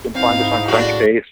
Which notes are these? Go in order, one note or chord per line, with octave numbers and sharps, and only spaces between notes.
G#2 C4 D#4 E4 F5
A2 D4 F#4 G#4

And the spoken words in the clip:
can find us on Crunchbase,